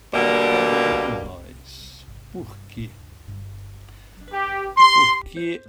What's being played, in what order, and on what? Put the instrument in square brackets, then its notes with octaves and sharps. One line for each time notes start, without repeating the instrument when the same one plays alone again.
[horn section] B2 D3 G3 A#3
G4
C6